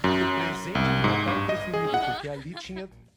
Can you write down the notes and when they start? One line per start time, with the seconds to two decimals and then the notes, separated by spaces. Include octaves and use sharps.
0.04 F#2
0.75 C2
1.04 G#2
1.27 G2
1.49 D#5
1.74 G#4
1.94 F#5